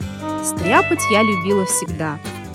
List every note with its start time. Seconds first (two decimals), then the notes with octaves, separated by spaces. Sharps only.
0.20 D#4
0.63 E5
0.99 C#6
1.48 B4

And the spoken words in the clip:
Стряпать я любила всегда.